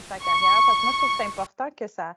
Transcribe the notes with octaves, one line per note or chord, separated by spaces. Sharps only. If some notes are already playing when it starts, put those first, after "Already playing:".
C#6